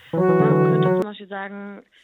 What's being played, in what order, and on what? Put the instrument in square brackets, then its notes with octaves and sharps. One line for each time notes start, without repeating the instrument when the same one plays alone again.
[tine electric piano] E3
[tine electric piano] F#3 [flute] F#4
[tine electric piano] E3
D3
E3
F#3